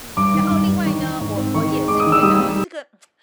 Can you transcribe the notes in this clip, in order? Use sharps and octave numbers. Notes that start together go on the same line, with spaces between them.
G2 D6
D#3
G2
G2
D#3 C#6
D#3
G#2
C4
D#3 C#6
G#3
G#3 D6
D#6
D#3
E6
G3 D#6
G3